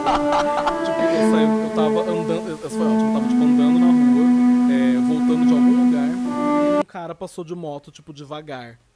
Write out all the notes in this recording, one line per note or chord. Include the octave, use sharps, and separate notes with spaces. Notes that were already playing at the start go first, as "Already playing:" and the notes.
Already playing: D4
E4
A3
A3
A3
B3
B3
D4